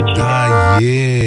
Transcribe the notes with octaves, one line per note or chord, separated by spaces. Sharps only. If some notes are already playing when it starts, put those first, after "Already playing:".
Already playing: D3 G3 A#3
D4
A#3